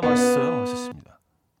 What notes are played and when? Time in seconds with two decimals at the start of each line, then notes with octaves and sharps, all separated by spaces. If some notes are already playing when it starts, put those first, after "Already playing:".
0.03 B3